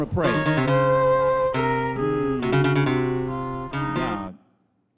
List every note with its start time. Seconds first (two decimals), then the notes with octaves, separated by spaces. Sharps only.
0.23 F3 C#5
0.34 D#3
0.46 D#3
0.57 C3
0.68 C#3 C5
1.54 C3 A#4
1.99 G#4
2.42 C3 F#4
2.52 C#3
2.64 C#3
2.75 C#3
2.86 C3 F#4
3.30 F4
3.73 C#3 D#4
3.96 F3